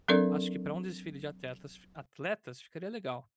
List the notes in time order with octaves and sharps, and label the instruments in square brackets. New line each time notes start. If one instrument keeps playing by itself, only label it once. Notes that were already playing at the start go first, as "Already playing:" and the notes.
[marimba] F#3 C4 D4 A4 A#4 D5